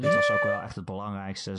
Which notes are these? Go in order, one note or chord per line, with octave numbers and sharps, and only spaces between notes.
D5